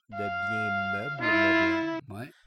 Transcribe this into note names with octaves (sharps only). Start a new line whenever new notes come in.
F5
E4 F4